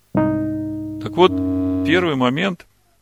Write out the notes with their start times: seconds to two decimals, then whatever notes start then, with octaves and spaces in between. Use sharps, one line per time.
0.15 C2 G#2 D#4
1.22 F#2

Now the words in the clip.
Так вот, первый момент,